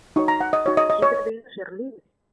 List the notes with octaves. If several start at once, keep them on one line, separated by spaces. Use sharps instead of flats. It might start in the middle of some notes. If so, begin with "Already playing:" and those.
D#4 F#4 C#5 C#6
A#5
F#5
D#5
D#4 F#4 C#5
D#5
D#5
C#5
C#5